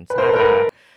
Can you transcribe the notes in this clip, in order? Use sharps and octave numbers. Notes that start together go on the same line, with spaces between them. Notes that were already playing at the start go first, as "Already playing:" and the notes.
B4
A#4 C5
A4 B4
A#4
A4 B4
A#4